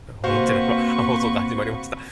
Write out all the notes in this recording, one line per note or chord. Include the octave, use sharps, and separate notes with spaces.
C3 A#3 F#4 B4 C5 F5 C#6